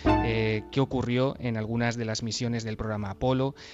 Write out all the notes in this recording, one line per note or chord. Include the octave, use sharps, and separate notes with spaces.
A#1 G#2 D#4 F4 F#5 A5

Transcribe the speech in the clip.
eh, qué ocurrió en algunas de las misiones del programa Apolo,